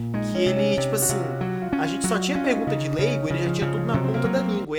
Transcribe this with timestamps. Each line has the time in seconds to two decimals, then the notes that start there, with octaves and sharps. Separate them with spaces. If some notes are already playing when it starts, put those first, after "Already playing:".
Already playing: A#2
0.14 G#3 D#4
0.35 C#4
0.46 C3
0.57 C#4
0.78 C3
1.02 F#4
1.09 C3 F4
1.41 F#3 F#4
1.62 F4
1.73 C#4
1.83 F4
2.04 F#3 F#4
2.35 C#4 F4
2.44 D#4
2.53 F4
2.67 C#3 D#4
2.99 C#3 C#4
3.30 C#3 F3
3.46 F3
3.62 C#3 F3
3.78 F3
3.94 C3 F#3
4.04 C4
4.14 A#3
4.25 F#3
4.35 C4